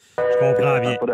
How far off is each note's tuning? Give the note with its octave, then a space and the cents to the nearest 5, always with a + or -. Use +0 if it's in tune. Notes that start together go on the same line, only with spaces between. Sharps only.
B4 +0 D#5 -35 F#5 -25